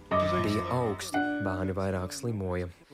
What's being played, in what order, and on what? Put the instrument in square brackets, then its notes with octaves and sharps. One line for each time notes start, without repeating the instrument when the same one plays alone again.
[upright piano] F#2 D#5 D6
[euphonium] D4 [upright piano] F#5